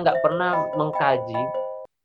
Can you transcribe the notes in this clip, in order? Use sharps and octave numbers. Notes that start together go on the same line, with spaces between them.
C5 E5
C5
D#5 G5 B5
C5
D#5 G5 B5
C5
D#5 G5 B5
C5